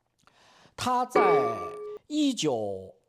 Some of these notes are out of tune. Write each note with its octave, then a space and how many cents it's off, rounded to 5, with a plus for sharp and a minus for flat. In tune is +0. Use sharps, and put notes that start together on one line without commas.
G#4 +15